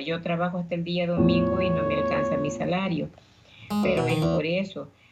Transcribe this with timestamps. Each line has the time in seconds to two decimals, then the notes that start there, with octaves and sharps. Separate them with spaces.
1.17 E2 A2 F3 C#5
3.71 G#3
3.83 D2
3.97 B2
4.10 D#3
4.22 E2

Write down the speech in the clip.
Yo trabajo hasta el día domingo y no me alcanza mi salario. Pero es por eso,